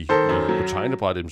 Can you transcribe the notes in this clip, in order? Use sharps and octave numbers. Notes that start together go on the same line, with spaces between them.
D#3 A4 C5
F#2
F#3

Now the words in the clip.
i, på tegnebrættet,